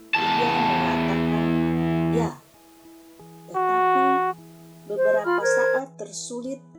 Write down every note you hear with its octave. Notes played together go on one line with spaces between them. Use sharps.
E2 A5
F#4
C5
F4 B5 F6
A#4 C5 G#6